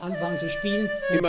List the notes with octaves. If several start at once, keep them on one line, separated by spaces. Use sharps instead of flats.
E5
D5
C#5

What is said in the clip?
anfangen zu spielen, wenn Immer